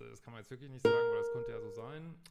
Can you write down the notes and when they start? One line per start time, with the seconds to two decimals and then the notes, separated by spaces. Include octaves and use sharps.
0.85 A#4